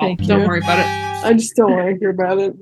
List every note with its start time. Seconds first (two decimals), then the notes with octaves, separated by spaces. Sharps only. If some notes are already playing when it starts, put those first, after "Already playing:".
0.19 G2 E3 G3
0.61 G4 G#5